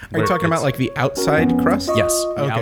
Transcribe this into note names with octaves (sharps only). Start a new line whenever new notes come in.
A#4 C#6
C#5
C#4 F#4 A#4
F2 B3 C#4
F4 D#5 C#6